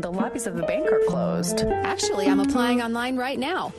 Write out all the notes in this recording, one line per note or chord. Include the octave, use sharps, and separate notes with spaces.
A#3
D#5
A4
F3
A3
G4
G#4
C#4
B3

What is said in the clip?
The lobbies of the bank are closed. Actually, I'm applying online right now.